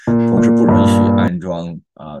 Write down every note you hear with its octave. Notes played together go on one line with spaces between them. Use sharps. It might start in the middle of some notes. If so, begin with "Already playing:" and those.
A#2
A#2
G2